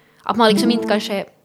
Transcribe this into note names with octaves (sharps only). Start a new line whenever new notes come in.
G3
E4
A3